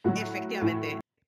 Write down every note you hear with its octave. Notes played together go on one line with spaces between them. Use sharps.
A2 F#3 F#4
A2 E3